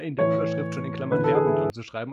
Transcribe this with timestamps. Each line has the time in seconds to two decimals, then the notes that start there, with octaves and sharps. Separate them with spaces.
0.18 A2 E3 C#5
1.11 E2 D3 B4
1.24 A4
1.35 G#4
1.47 E4